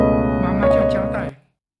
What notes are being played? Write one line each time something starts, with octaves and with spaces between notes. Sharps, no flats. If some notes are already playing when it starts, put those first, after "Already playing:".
Already playing: C#2 B2 A3 C#4 B4 D#5
C#5
D#5
C#5